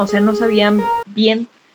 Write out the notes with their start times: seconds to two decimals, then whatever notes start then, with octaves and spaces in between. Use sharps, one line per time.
0.09 G#4
0.79 A#4